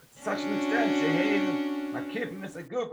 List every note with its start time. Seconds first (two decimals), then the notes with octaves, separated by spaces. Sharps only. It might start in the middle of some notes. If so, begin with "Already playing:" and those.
0.21 C#4 D4 F#4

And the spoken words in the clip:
to such an extent, Shehem, Makif, Misagup,